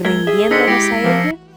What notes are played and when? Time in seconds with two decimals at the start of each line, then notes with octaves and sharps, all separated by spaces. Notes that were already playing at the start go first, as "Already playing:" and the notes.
0.05 G#3 A#4 E5 G#6 G7
0.27 G#4 E5
0.51 D3 C4 D#4 C5 E6 B6 C#7
0.67 G#3 E4 G4 A#6 C7 D7
1.04 C3 F3 A#3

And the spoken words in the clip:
rindiéndonos a ella,